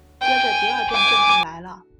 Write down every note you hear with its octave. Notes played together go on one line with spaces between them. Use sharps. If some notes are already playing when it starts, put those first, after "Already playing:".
G5 G#5
G#5 D6